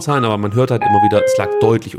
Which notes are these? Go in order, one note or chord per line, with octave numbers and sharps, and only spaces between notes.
D#6
G#5
C5
G#4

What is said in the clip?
Zahlen, aber man hört halt immer wieder, es lag deutlich